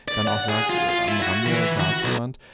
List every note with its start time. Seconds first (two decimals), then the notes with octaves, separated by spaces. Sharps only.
0.08 D5
0.27 F#5
0.49 G#4
0.70 F4
0.89 F4
1.08 E4
1.22 F#4
1.46 E3
1.80 F#4
2.04 B1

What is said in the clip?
dann auch sagt, äh, am Rande saß jemand